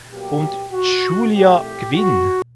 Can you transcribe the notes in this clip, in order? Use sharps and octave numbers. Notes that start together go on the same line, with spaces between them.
B2 F#3 A#3 G4
F#4
C2 C3 F3 A3 G4
F#4